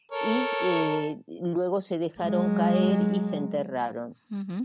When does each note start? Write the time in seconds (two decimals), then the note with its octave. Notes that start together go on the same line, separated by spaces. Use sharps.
0.12 A4 A#4 C#5
2.20 F#3 G#3